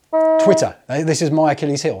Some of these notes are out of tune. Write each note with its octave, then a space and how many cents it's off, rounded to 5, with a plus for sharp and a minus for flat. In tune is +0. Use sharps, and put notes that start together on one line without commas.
D#4 +45